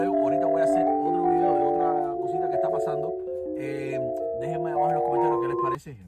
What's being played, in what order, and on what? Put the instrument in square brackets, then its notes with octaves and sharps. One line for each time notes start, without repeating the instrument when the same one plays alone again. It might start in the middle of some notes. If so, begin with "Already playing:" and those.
Already playing: [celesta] D4 G4 F5
D4 E5
C5 F5
E5
G4
E5
D4 F#5
A4 G5
F4 G5
F4 F#5
D5 G5
A4 G5
F4 F#5
A4 F5
F#4
F5
F#4 F#5
F5
C#5 E5
A4
F#4
F#4
C5
D#4
A4
F#4
E5
C5
F5
A#4 E5
F4
F5
F4
D5 F#5
G5
A#4
G#5
F4 A#5
B4 C6
F#4
C6